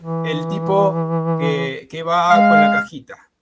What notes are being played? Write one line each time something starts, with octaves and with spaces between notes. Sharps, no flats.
E3
G#3 F5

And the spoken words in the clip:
el tipo que, que va con la cajita?